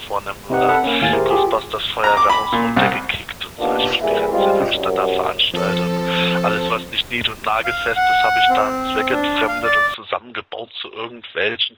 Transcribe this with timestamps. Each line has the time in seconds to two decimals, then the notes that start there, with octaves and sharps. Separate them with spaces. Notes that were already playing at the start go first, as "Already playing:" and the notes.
0.50 C3 C4 D#4 B4 F#5
0.69 A4 F#5 B5
0.83 A#3 C#4
1.01 D#2 A2 F5 G#5 F6 A6
1.13 E4 G4 G#4 A#4 C5
1.30 F4 G4 G#4
2.04 A#5
2.17 D6
2.30 B5
2.52 A#2
2.76 C2
3.59 D#2 A#3 B3 D4 F4
4.01 C2 A#2 E3 E4 G#4
4.31 G3 G#3 C4 F4
4.73 C2 F#2
5.53 F3 C4 A4
7.65 F5
7.96 F#5
8.50 C4
9.11 D4
9.48 F5
9.64 D5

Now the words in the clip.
vor einem äh, Ghostbusters Feuerwehrhaus runtergekickt und solche Spirenzien habe ich dann da veranstaltet alles, was nicht nied- und nagelfest ist, habe ich dann zweckentfremdet und zusammengebaut zu irgendwelchen